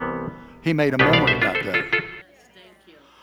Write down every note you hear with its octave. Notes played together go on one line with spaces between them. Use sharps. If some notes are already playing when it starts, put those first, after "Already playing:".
Already playing: C2 C3 E3 G3 B3
C2 B2 B3 D4 G4 B4
D5 F5
C5 E5
D4 F4
A4 C5
F4 A4
F4 A4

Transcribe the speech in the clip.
He made a memory that day. Yes,